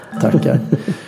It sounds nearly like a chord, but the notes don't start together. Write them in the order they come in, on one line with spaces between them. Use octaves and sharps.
A3 E3 G#3 D#3